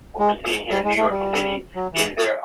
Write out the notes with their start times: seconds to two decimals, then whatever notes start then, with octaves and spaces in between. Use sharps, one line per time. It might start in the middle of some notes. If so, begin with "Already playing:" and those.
0.19 G#3
0.72 G3
0.84 G#3
0.97 A3
1.10 G3
1.75 F#3
1.93 E3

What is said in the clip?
what we're seeing here in New York City is there